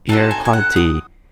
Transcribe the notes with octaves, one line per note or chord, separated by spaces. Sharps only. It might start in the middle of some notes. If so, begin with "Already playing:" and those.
C4 D#4 F#4 A4 A5
G#5
G#5
F#5
D#6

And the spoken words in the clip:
air quality